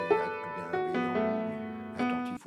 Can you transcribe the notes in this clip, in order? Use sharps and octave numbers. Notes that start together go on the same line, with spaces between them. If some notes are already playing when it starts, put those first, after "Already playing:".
Already playing: B4 D5
A4
F#4
B3
A3
B3